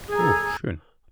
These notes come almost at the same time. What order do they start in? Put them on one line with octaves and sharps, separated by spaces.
G#4 G#5 A#5 A4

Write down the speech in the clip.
Oh, schön.